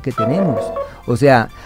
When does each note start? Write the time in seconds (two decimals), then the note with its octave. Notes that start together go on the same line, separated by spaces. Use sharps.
0.17 B2 F#3 A#3 E4 B4 E5
0.37 D5
0.57 C#5
0.76 C#5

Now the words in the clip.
que tenemos. O sea,